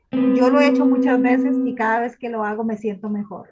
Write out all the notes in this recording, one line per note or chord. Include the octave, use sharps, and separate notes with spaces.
B3 C4